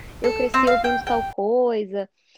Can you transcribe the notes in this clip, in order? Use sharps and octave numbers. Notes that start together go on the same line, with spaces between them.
A4
C4
F5
G5
G5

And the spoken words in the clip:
eu cresci ouvindo tal coisa.